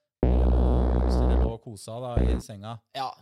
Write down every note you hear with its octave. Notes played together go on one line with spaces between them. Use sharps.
B1
B1